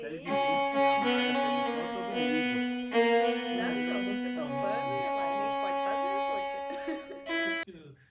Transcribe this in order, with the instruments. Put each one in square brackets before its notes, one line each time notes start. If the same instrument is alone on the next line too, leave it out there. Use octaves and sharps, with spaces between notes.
[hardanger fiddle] C#4
C#4
B3
C#4
A#3
B3
A#3
B3
C#4
E4